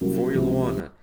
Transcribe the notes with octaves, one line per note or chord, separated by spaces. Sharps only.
C2 C3 F#3 A#3 C#4
C#2 C3 F3